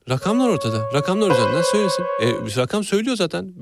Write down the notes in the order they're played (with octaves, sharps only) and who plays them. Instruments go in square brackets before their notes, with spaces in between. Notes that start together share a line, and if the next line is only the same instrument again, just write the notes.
[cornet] C#5
[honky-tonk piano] B4 C5